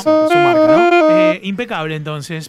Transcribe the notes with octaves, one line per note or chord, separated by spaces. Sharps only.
D#4
F4
D#4
D#4
F4
F4
D#4